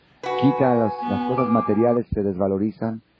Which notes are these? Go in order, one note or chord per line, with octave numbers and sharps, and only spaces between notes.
F#4 B4 G#5
B3
A#3 D6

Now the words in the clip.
quita las, las cosas materiales, se desvalorizan,